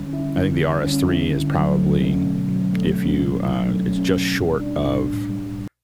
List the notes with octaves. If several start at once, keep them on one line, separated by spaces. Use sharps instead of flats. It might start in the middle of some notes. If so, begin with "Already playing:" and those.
Already playing: D3 G3 C#4
E4
D3
G3
C#4
E4
D3
F#3
A3
C#4
B2
F#3
A3
C#4
B2
F#3
A3
C#4
B2
G3
D4
A2
A2
G3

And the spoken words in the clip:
I think the RS3 is probably if you uh, it's just short of